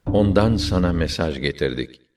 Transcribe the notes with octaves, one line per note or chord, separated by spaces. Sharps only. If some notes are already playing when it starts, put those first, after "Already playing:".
D1 G2 D4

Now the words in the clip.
Ondan sana mesaj getirdik.